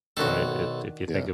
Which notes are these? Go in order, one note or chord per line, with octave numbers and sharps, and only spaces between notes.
B1 D#3 D4 F#4 A4